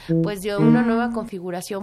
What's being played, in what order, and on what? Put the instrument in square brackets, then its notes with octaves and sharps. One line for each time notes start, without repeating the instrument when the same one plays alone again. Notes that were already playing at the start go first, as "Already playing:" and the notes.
[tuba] E3
[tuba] D#3 [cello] A#3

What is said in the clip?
pues de una nueva configuración